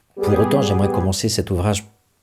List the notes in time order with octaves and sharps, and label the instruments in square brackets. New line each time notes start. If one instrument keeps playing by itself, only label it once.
[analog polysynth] G3 B3 G4 G#4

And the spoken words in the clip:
pour autant, j'aimerais commencer cet ouvrage